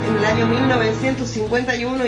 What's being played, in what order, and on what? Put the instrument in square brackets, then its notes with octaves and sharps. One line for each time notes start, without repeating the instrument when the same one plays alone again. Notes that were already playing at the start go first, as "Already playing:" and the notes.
Already playing: [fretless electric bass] A2 [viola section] D#3 F#3 B3 E4 G#4
[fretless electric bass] G#2
A2
B2
A#2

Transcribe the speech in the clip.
en el año 1951